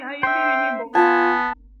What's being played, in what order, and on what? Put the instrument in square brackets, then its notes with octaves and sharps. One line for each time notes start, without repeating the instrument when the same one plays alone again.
[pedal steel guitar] C5 E5 [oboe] G5
[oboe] B3 [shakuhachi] F4 [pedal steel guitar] G#5 [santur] A5